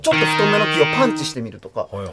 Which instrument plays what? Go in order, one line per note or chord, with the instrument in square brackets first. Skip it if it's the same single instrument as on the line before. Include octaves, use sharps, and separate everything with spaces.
[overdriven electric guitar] D#3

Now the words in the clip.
ちょっと太めの木をパンチしてみるとか、